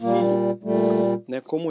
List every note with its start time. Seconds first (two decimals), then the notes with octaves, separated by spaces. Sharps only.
0.01 A#2 G3 A#3
0.63 A#2 G3 A3